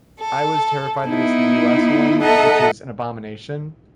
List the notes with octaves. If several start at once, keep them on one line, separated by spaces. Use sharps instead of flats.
A4
B3 D#4 E4
A4 D#5 E5 F#5 A5 A#5